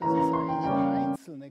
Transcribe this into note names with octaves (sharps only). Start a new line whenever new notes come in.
E3 A#3 C#4 A#5
A#5
C6
G5
C#3 G3 A#3 C#4 G5
F5
G5